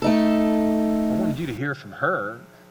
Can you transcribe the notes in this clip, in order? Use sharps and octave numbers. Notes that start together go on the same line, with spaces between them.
A3 D#4 A4